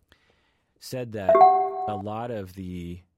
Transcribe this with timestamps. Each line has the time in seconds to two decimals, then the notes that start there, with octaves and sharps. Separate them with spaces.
1.29 E5
1.35 G4
1.41 F#5